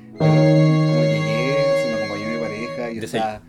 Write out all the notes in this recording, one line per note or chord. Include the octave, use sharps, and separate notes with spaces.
D#3 C#5 C7